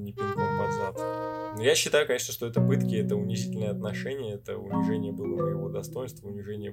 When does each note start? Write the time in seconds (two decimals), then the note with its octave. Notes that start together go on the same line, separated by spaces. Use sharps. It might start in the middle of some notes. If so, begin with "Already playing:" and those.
0.16 G4
0.36 G2 D3 G3 A#4
0.95 D#4 A#4 C5
2.57 B2 F#3
4.70 F3 G#3 C4 A#5 C#6
5.24 F4
5.37 D#3 B4 D6